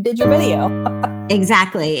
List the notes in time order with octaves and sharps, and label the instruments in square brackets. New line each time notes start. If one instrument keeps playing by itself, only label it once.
[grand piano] G#2 D5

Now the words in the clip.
did your video. Exactly,